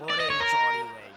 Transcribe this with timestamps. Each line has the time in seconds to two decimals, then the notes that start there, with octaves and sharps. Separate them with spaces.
0.10 D5
0.20 D#5
0.30 C#5
0.40 A#4